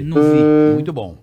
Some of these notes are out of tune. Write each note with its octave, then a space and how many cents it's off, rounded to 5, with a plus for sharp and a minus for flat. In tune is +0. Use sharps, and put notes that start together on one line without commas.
D#3 -45